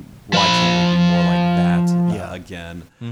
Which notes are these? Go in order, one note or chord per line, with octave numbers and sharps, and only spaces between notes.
F3 B5